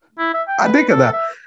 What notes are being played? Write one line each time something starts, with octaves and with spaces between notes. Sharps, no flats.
E4
E5
G5
B4
A4
E5